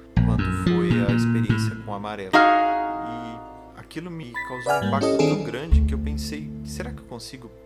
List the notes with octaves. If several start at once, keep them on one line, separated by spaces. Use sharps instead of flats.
A#1
F#2
F3
A#2
A#2
A2
D#4 F#4 G#4 F5
B5 A6 B6
B4 D5 E5 F#5 G#5 F6
G#2 G3 A#3
C#4 E4 G4 A4 D#5
D#3 C4 D4 E4 G#4 A4
D2